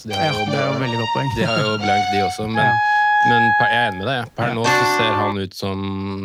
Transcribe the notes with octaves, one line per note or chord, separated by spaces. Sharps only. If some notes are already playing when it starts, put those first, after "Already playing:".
G5
D5
A#5
F6
F#5
G#5
D4 F#4 C5 A5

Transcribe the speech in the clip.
så de ja, jo, det er jo veldig godt poeng. de har jo blank, de også. Men, ja. men per, jeg er enig med deg. Per ja. nå så ser han ut som